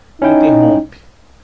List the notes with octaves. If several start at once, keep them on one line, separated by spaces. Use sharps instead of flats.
C#4 D#4 E4 G5